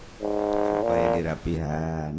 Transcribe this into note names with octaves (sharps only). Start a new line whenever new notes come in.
G#2
A#2